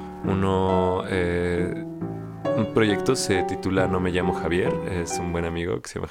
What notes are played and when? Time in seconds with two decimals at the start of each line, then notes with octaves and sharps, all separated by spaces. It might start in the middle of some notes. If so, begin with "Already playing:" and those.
Already playing: D2 F#3
0.24 E2
0.69 F#3 E5
1.13 B1
1.57 E3
2.01 A1
2.44 D3 C#5
2.89 F#3 F#4
3.33 F#3 G4
3.77 C#2 G4
4.21 F#3 G4
4.65 E2 B4
5.10 F#3 G5